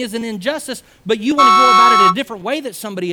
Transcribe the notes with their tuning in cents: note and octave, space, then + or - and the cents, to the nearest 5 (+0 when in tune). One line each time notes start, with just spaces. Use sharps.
F#4 +0 C#6 +0 E6 +0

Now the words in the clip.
is an injustice, but you want to go about it a different way than somebody